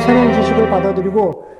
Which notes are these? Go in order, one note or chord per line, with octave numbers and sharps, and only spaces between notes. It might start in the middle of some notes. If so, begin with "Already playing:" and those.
Already playing: E2 E3 G3 A#3
C4